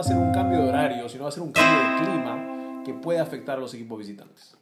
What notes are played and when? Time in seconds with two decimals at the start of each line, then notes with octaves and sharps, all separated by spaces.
0.06 F#2 A2 C4 D4 F5
1.56 C4 E4 C5 D#5 E5